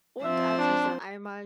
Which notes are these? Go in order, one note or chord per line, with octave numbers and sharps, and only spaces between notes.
F3 C4 C5 E5
D4